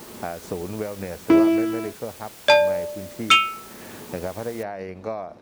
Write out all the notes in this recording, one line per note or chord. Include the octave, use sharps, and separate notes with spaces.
E4
D5 A5
E6 C#7 D#7 F7 G7